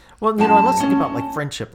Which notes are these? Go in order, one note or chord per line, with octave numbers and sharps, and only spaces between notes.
F#2 G#3 A5
C#4